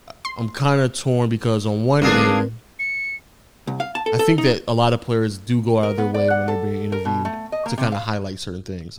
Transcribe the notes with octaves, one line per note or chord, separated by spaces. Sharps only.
C6
G1 A#3 C4 D4 G#4 A#4 B4
C#7
C2
F5
A5
A4
A4
D#4
A#4
B3
D5
F#5
A4
A#4
B2
A3
D#5
A#3
C3
F5